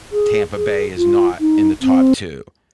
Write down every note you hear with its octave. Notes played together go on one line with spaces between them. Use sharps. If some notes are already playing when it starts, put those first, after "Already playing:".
G#4
G#4
F4
D#4
C4